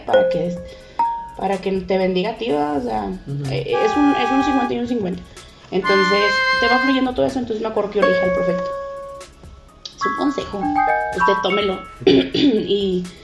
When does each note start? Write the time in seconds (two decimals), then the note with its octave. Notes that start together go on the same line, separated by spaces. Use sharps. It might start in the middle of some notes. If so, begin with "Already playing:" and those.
0.14 C5
0.99 A#5
3.73 G4 G#5
5.84 D4 C6
6.20 C5
8.02 C#5
10.01 C#6 E6 G#6 B6
10.61 D4 G5
10.76 G5 G#5 D#6 G6 C7
10.87 A#4 D#5 F#5 G#5 G6 C#7
11.18 A5 B5 C#6 E6 G6
11.48 E6 C#7 F7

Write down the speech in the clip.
Para que, para que te bendiga a ti, ¿verdad? O sea, eh, es, un, es un 50 y un 50. Entonces, te va fluyendo todo eso. Entonces, me acuerdo que yo le dije al prefecto, es un consejo. Usted tómelo y